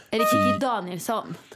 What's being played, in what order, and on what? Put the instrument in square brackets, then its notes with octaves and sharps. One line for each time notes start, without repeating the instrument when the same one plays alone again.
[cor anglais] D#5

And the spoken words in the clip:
Är det Kikki Danielsson?